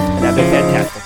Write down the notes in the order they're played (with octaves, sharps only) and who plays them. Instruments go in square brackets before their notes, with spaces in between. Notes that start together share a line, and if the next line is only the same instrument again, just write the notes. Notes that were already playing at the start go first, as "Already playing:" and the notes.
Already playing: [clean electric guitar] F#2 [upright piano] D4
[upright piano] E4
[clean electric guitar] C#3 F3
[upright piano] D#4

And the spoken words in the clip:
and have a fantastic